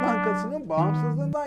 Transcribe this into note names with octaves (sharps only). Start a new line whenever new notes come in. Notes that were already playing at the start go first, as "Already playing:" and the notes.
Already playing: F#3 D4
D#3 B3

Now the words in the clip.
Bankası'nın bağımsızlığından